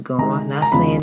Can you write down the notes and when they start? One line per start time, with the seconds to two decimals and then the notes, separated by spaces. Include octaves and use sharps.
0.18 C3 D#3 G#3 A#5
0.62 A#5
0.72 E2 C#3 F3 G#3 B5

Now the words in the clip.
gone. Not saying